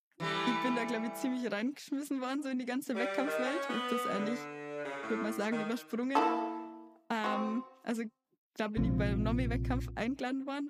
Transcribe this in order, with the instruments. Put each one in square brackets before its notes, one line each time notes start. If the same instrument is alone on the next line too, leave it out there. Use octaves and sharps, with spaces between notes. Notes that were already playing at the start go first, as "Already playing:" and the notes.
[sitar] E3 G3 A3
[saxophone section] G3
D#3
C#4
B3
D3
C#3
A2
D#3
[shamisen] A#3 E4 A4
C4 F#4
[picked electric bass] A#1 C3 F3